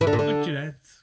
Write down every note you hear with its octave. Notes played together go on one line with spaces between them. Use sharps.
E3
D3
A#2
D3